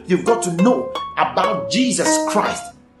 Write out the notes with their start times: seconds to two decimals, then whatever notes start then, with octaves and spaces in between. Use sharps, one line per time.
0.27 F4
0.59 C5
0.95 C#6
1.44 C#5
2.05 D#4
2.45 F5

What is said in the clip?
You've got to know about Jesus Christ.